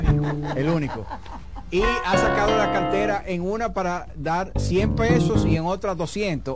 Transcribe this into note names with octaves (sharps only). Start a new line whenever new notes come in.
D3 D#4
F#4 B4 C6 A#6
C#2 F4 F#4 C#5
D#4 A4 C5 F5
G1
D#1 D2
F#1 D#3 F3
A1 D#2 G#2 D#3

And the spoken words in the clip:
único. El único. Y ha sacado la cartera en una para dar 100 pesos y en otra 200.